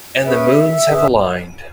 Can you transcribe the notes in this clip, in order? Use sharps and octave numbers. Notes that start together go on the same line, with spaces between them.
C#4 G#4 B4 E5
C#4 G#4 B4